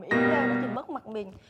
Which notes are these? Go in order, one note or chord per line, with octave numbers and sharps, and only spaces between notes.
B2 G3 A#3 A#6